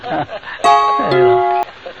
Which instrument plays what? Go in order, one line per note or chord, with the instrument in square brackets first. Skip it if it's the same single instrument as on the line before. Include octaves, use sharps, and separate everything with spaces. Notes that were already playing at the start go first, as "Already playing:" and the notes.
[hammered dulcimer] G#4 C#6 [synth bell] F5 G#5
[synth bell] F#4 [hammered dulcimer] F5